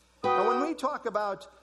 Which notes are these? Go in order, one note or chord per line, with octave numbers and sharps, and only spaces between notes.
F#4 B4 G5 D#6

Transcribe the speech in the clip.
Now, when we talk about